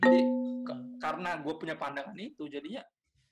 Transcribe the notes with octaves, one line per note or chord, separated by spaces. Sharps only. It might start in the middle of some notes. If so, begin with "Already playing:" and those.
B3 C5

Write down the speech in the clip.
jadi Oh. karena gue punya pandangan itu jadinya